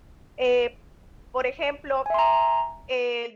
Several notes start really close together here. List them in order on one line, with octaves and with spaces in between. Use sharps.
G#5 E5 C6 A#5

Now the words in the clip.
Eh, por ejemplo, el